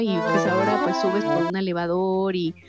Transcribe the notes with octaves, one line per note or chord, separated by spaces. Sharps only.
A3
B4
E3 C5
D5
A2 C5
A4
C4
F#4
D4
C4 E4
A3
D3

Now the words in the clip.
Y pues ahora pues subes por un elevador y